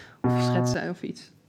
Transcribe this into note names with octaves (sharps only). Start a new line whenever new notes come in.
B2